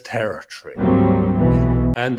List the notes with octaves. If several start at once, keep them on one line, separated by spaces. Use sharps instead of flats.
D2 G#2 F#3 G3 A#3 C4
B1 B2 E3 B3